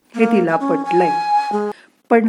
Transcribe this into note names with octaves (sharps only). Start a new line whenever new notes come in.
A#3
G#5
C#4
G#5
G#3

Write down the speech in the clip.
हे तिला पटलंय. पण